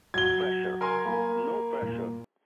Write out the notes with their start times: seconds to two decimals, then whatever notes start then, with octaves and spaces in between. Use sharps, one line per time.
0.14 F#3 G#6 G7
0.81 A#4 G#5 C6
1.05 A#3 F5 B5
1.82 A#2